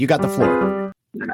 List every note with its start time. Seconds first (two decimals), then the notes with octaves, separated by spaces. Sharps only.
0.19 G3
0.40 C4 F4 G#4 B4
0.61 G3